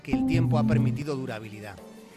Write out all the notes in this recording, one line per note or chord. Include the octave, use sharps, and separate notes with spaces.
C4
B2
A3
B2